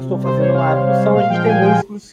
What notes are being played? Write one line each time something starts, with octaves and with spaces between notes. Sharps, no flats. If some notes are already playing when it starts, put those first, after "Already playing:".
Already playing: C3
G3
C3 C5
G3 C#5
C3 F5
G3
C3
G3
A#2 F5
F3 G#3 G5
A#2 G#5
F3 G#3 G5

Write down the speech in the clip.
estou fazendo uma abdução. A gente tem músculos